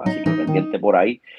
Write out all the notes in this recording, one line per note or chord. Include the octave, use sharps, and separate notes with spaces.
F#3 D#4
E3 D#4
D#3 D#4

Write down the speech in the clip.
Así que pendiente por ahí.